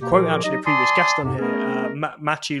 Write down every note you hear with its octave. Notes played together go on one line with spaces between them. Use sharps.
B2 A#3 G4
A#2 F3 G#4 A#4 D6
F#3 D#4 G4 D#5
D5 G#5 A5 C6 D#6
F2 G#2 C3
A3 B3 C#4 G#4 A#4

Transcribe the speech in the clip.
quote actually a previous guest on here, uh, Matthew